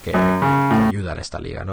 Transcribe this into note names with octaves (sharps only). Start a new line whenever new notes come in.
F#2
C#3
A2